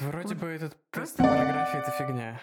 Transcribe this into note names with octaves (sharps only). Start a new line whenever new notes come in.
C4 D5 F#5